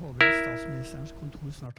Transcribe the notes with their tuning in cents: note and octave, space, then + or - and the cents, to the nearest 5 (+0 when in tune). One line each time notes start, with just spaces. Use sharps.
E4 +0 A#4 +10